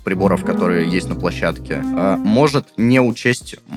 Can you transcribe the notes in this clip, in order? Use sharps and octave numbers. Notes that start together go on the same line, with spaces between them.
C#2 A2 F#3
G3 G#3 A#3 B3
B1 C3
C4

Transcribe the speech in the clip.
приборов, которые есть на площадке, может не учесть